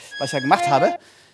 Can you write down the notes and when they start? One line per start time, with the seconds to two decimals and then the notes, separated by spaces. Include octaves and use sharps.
0.13 G#6
0.53 F4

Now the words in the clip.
was ich ja gemacht habe.